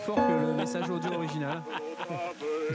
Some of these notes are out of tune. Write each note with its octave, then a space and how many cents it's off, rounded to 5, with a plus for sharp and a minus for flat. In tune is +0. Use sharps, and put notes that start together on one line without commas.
B3 -30 C#5 +0 A5 -45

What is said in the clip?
fort que le message audio original. Et